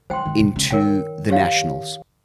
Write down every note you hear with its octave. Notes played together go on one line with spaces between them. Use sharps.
F3 C5 G5 C6
D#3
C3
C#3
D#3 A#4 C#5 G5
G4 C#5 F5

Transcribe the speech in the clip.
into the nationals.